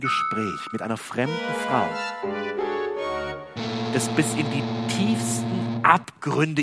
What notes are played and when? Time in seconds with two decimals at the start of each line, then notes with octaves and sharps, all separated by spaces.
0.03 D#6 E6 F#6 C#7
1.23 G#3 A#3 A#4 B4
1.56 F5 B5
1.90 A5 E6 F6
2.22 G2 G#3 G4 B4 D5
2.57 D4 F#4 G#4 A4 C#5
2.96 D2 D#4 F#4 A#4 C#5 C#6
3.57 A#2 A3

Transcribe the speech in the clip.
Gespräch mit einer fremden Frau, das bis in die tiefsten Abgründe